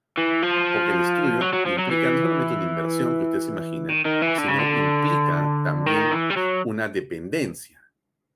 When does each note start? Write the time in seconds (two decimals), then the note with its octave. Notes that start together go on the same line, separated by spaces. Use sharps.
0.18 E3
0.43 F3
1.42 F#3
1.54 F#3
1.66 F3
1.79 F#3
1.91 E3
3.89 D#3
4.05 D#3
4.22 E3
4.38 D3
4.48 C#3
4.59 D3
5.87 D#3
6.12 E3
6.30 G3
6.37 F#3